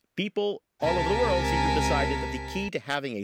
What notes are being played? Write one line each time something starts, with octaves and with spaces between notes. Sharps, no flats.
C#2 C3 A#4 G#5 A5 B6